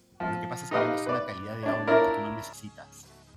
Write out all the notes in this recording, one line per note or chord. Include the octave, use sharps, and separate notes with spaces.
F3
D#4 G4 B4 D#5 F5
B4 D5
D4 C#5
D4 E4 F4 A#4 C#5 D5